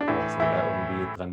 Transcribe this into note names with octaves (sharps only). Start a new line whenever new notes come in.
D4
A2 E3 E4
A2 E3 E4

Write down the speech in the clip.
drauf, so da irgendwie dran